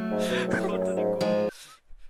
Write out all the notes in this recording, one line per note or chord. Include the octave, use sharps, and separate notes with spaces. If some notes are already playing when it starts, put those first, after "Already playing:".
Already playing: F#3 A3
G#2
B2
A2
F#2
G#2
G#2 F3 G#3